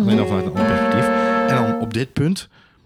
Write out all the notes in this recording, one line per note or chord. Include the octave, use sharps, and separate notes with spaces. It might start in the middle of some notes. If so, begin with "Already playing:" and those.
F#3 F#4 G#4
G3 A3 A#3 A4 C#5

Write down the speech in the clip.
Alleen dan vanuit een ander perspectief. En dan op dit punt